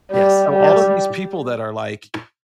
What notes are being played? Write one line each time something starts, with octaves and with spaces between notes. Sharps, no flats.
G3
G3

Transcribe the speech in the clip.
yes. So all of these people that are like,